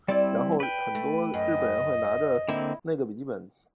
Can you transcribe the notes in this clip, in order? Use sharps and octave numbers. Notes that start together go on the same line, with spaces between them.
G3 C4 E4 D5
B4 G5
A3
F#2 D#5
D3 A#3 C4 E4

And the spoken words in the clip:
然后很多日本人会拿着那个笔记本，